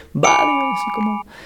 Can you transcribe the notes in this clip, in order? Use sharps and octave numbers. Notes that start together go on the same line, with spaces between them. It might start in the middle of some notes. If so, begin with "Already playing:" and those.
G#5 B5 D6 C#7 D7 F7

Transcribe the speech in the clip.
va, digo, así como...